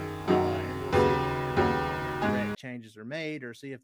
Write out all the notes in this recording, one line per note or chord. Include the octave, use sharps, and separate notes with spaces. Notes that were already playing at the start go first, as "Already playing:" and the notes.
Already playing: F#2 D#3 G#4
F#2 D#3 F#3
D#2 C#3 F#3 B4
D#2 C#3 F#3
G#2 G#3 G#4